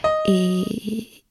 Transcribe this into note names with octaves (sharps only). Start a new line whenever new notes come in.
D#5